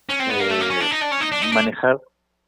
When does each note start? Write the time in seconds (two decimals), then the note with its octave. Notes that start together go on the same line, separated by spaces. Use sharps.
0.10 C#4
0.20 C4
0.30 B3
0.40 A#3
0.50 A3
0.61 A#3
0.70 C#4
0.81 D4
0.91 D#4
1.01 D4
1.12 C#4
1.21 D#4
1.32 D4
1.42 D#4
1.52 D4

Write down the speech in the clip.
eh, manejar